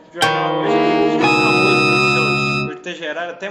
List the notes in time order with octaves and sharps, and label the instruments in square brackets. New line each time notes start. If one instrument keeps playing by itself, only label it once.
[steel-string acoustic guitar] D#3 [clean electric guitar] B4 C#5 G5
[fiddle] A#3 [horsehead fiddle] E4 G#4
[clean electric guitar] C#2 B2 G#5 [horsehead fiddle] F#4 [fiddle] D#6 E6